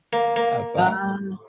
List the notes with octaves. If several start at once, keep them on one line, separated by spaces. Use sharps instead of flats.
A#3
A#3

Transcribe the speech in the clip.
Apa? Ah,